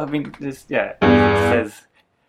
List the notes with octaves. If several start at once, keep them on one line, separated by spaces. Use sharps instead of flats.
E2 G2 G#4